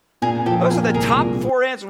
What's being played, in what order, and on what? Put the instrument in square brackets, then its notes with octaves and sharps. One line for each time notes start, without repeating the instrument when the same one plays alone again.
[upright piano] A#2 [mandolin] G#4 A#4
[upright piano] F3 [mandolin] G4 A4
[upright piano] A#3 [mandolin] G#4
[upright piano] C2 [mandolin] G#4 A#4
[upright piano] A#2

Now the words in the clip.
Those are the top four answers.